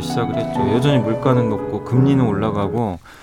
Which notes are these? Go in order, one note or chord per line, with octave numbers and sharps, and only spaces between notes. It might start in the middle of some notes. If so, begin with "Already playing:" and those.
Already playing: C#2 C#3 E3 B3 G#5
F#5
E5
C#2 B2 G#3 B3 A5
D5
F#2 D3 A3 B4
G#4
E1 E2 C#3 F#3
D3 G#4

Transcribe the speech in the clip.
시작을 했죠. 여전히 물가는 높고 금리는 올라가고